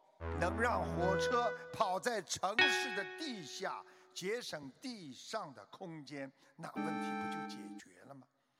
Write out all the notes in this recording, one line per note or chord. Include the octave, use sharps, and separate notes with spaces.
E2
B4
F#4 G#5
G#3 D4 D#4 A4 G5